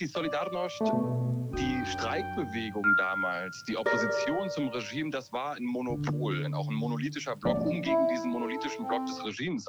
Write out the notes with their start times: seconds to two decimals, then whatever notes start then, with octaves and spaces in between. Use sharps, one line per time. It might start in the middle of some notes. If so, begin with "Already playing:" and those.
0.15 D5
0.81 A3
0.93 B2
1.53 F#2 D4 F#4 G5
2.84 F6
3.86 A#4 D5
5.90 D3
7.45 F3 A3 A#3 D5
7.86 E4
8.38 A4
8.82 C4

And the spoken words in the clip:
die Solidarność die Streikbewegung damals, die Opposition zum Regime, das war ein Monopol, auch ein monolithischer Block, um gegen diesen monolithischen Block des Regimes